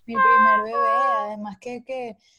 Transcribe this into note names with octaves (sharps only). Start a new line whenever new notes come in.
C5
C#5